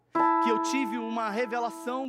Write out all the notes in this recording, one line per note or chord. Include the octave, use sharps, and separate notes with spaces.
E4 A5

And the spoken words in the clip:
que eu tive uma revelação